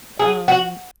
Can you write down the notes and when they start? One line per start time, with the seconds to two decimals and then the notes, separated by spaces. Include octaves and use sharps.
0.19 G#4
0.48 F#4